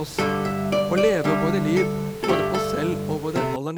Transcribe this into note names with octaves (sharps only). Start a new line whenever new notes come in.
G2 D3 G3 A4
E5
D5
D5
D2 D3 G3
A4
A4
G2 D3 A3 G4
A4
C3 A3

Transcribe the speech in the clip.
oss og leve våre liv for oss selv og våre aller